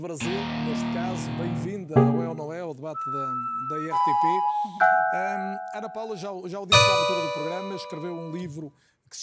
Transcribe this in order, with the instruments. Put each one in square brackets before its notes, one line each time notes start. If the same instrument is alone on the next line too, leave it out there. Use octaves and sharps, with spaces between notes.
[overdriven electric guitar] D#2 A#2
[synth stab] C3 A#3 G4 G#4
[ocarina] E6
[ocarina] G#5 [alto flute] B5
[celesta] E5 F#5 G#5 E6 F#6 G6
[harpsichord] B4 D5 D#6